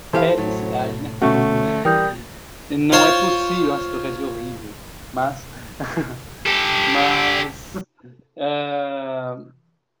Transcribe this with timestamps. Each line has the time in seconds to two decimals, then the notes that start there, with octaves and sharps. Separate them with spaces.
0.13 E3 E4 G4 A4 C5 F5
0.38 A2 F#3
1.22 D2 B2 A3 C#4 F#4
1.85 E3 G3 A#4 G5 D#6 G6
2.92 F4 C5 C#5
6.46 G4 A4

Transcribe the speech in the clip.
Felicidade, né? Não é possível, nossa, trocadilho horrível. Mas, mas uh,